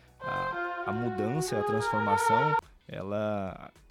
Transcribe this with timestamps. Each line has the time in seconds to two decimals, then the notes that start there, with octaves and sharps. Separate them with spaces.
0.22 C5
0.55 F4
0.87 F#4
1.50 G#4
1.83 A#4